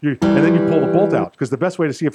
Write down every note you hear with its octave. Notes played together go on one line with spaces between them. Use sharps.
E3 G3 E4
G4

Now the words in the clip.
you, and then you pull the bolt out because the best way to see if